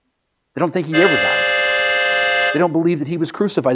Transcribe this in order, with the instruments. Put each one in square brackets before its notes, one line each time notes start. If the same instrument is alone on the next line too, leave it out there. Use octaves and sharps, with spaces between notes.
[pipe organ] G#4 C5 D5 F5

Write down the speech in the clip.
They don't think he ever died. They don't believe that he was crucified.